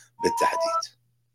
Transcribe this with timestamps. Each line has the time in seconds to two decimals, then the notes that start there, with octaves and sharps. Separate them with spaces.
0.21 A#5
0.36 B5
0.53 E5
0.67 E6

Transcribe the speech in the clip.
بالتحديد.